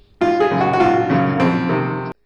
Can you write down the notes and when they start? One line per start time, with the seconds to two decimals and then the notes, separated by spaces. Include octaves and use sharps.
0.21 G#1 F4
0.40 G#4
0.51 F#2 C#3
0.61 F#4
0.73 F#4
0.80 G#1 F4
1.10 F#2 C#3
1.40 F2 C4
1.69 C3 D#3